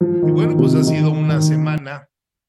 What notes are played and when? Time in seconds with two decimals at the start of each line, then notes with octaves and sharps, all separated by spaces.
0.01 F3
0.22 D#3
0.43 D#3
0.58 C3
0.86 D#3
1.29 D#3